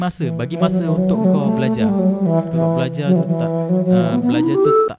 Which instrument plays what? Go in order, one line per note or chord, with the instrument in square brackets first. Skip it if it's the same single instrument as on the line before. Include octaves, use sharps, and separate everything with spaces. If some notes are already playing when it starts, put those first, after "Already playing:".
[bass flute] E3
E3
F#3
F#3
E3
F#3
A3
F#3
G3
A3
A3
G3
F#3
G3
E3
E3
F#3
E3
E3
F#3
F#3
E3
B3
B3
D#4
E4
G4
A4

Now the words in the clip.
masa, bagi masa untuk kau belajar. Sebab belajar tu tak uh, belajar tu tak